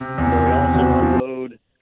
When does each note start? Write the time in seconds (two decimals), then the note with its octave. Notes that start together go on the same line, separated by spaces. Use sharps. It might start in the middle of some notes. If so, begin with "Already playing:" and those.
Already playing: C3
0.18 E2
0.46 C3
0.74 E2 F#4
1.02 F3